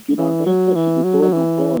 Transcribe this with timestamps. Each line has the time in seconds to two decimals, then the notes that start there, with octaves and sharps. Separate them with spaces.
0.18 E3
0.46 F#3
0.75 E3
1.04 F#3
1.22 F#3
1.32 E3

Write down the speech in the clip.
finalmente si ritorna un po'